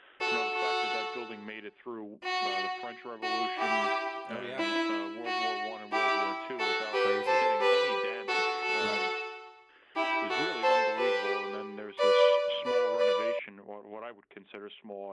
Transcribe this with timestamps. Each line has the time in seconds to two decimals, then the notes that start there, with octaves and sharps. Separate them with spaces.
0.20 F#4 A4
0.54 F#4 A4
2.22 F#4
3.22 F#4
3.56 E4 G4
4.58 E4
5.25 F#4
5.91 E4 G4
6.59 F#4 A4
6.93 G4 B4
7.26 A4 C5
7.60 G4 B4
8.27 F#4 A4
8.60 F#4 A4
9.95 E4 G4
10.29 F#4 A4
10.62 A4 C5
10.96 G4 B4
11.98 B4 D5
12.65 B4 D5
12.98 B4 D5